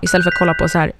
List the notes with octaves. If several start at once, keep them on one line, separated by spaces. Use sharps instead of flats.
F#6
G6
F7
B6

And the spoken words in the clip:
Istället för att kolla på så här,